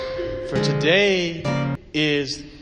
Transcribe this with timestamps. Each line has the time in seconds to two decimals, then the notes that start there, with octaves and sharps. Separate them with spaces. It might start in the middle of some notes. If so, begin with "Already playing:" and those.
Already playing: C5
0.56 D3 F3 G#3
1.45 C#3 F3 A#3 C#4 D5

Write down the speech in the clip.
For today is